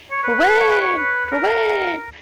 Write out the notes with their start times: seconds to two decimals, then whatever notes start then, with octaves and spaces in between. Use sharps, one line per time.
0.11 C#5
0.24 B4
0.60 C#5
0.71 B4
0.82 C#5
0.96 B4
1.25 B4
1.32 A#4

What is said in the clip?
Rubén, Rubén,